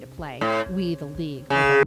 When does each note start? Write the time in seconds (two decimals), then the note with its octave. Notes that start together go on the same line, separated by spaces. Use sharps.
0.41 A2
1.50 C#3